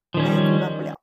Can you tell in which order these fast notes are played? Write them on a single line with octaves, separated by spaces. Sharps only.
F3 D#3 C#4 G3